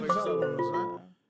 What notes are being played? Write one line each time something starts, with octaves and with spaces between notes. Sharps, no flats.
C5 D6
A4
C5
F4
F4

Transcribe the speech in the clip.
dos, dos alunos, alunos, né?